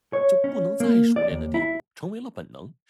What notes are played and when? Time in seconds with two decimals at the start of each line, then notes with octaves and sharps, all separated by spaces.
0.13 C#5
0.44 C#4
0.80 A#3
1.16 D5
1.30 D#2
1.54 E4